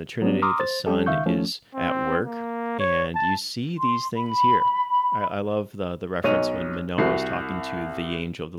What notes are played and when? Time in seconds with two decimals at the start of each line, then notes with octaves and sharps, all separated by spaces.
0.22 F#3 B3 C#4 D4
0.42 A#5 C6 D6 D#6 F6
0.59 C5 A6
0.86 G3 C#4 G4 A4
1.06 C#2 D#3 E5 F5 C#6 G6
1.26 F3 A3 C#4
1.74 C4
2.25 A#3
2.79 C#5
3.15 A5
3.79 C6
4.16 B5
6.24 B1 C#5 D#5 D#7 F7
6.98 C2 F#4 C7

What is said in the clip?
of the Trinity. The Son is at work. And you see these things here. I, I love the the reference when Manoah is talking to the angel of the